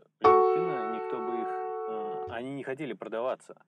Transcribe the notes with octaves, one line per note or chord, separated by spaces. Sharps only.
F#4 A4 C#6